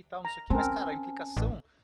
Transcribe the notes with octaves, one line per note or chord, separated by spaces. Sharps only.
A#5
C4 C#4 A#4 G#5 A5
A1